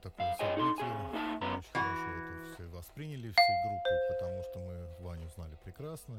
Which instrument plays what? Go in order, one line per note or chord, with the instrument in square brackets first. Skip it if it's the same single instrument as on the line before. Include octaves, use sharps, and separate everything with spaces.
[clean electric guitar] F#2 F5
G#4 C#5 D#5 G5 G#5
D#4 A4 C6
C3 G#4 G#5
A#2 A#3 D#4 C#5 E5 A5
C#2 F#2 B3 C#4 B4 A#5
[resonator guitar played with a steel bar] E3 F#4
[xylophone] F5
C5